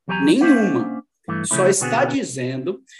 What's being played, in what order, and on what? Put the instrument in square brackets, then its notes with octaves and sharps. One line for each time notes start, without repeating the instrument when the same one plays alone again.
[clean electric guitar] E2 F#3 G4 A#4 G#5 A#5
A#3 C#4 D4 C5 E5 F#5
G2 E3 A3
C#3 F3 A3 C#4 E4
B2 D3 B3 C4 F#4 G#4